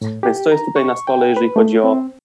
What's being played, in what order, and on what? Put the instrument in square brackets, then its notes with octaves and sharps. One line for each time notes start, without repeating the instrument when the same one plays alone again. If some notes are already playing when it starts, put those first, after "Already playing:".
[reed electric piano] A2
G4
A#5
C#6
G5
B4
A3
C4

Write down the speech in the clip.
Więc to jest tutaj na stole, jeżeli chodzi o,